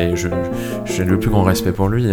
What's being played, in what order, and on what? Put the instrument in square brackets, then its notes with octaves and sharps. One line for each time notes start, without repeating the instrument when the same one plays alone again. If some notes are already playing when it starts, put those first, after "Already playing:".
Already playing: [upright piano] E5
F3
C4
A#2
G#3
F3
A2
A2
A#3